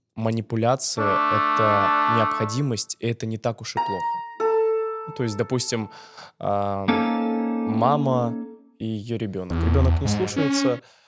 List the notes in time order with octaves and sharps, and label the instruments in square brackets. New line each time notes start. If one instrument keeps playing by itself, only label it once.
[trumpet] A3 [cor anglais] D4
[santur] A#5
A4
[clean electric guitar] A#3 C4 C#4 D#4 A4 F5
[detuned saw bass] E2
G#2
C#4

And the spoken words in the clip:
манипуляция— это необходимость, и это не так уж и плохо? Ну, то есть, допустим, мама и ее ребенок. Ребенок не слушается,